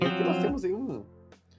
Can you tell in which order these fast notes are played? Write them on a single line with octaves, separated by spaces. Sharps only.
F3 C4 F#3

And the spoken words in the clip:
E aqui nós temos aí um,